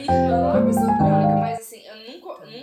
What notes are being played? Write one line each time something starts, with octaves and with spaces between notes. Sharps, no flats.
F2 C3 F3 C4 G5
F5
D5
G#2 F3 A#3 C5
C5
G5
G#5
G#2 D#3 G3 D4 G5
F5